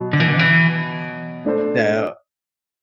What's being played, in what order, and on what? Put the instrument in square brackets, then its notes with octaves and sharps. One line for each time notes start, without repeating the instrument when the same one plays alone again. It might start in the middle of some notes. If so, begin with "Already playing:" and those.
Already playing: [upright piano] B2 F#3 B3
[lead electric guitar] D3
E3
D3
E3
[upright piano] A3 D4 A4 C5